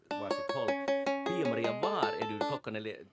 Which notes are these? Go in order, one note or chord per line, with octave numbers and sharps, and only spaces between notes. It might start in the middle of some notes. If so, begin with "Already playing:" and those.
D4
C#5
C#5
C#4
C#4
C#4
G#4
C#4
G#3
A4
A4
A4
D4